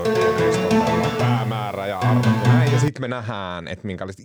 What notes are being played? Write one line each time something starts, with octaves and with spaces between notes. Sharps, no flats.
A3
F#3
A3
E3
F#3
A3
E3
D3
B2
B2
A2
B2
D3